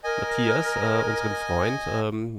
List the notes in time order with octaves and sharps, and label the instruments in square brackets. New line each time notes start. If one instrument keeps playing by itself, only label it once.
[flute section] A#4 [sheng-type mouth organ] D#5 G#5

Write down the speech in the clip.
Matthias, äh, unserem Freund. Ähm,